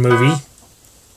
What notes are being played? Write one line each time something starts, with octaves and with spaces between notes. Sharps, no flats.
B2 B3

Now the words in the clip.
movie.